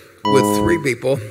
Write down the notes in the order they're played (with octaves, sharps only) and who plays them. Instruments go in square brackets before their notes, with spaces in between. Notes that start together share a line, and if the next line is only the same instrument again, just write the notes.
[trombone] G#2 [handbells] B5